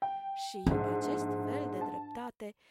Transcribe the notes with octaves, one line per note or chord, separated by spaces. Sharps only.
G5
A#1 G#2 D4
A5